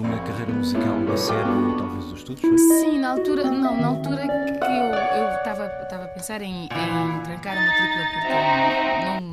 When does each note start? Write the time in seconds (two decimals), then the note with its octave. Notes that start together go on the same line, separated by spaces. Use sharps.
0.03 A#1 F2 D5
0.48 B3
0.74 A2 B3 C#4 E4 F4
1.06 B1 G2 A3 C#5 D6
1.27 F4 F#4 A4 D#5 G5 D6
1.45 B3 D4 F#4
2.44 E4
2.70 D#5
3.17 F#4
3.44 C4
3.65 E5
3.79 D#3
4.06 C#4
4.29 D5
4.61 F#5
4.93 C#5 D5
6.70 A#2 E3
7.46 D#4 A6
8.22 C4 D#4 F#4 E5 A#5